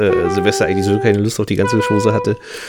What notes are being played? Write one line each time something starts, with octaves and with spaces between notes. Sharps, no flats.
F#4
G4
B4
B4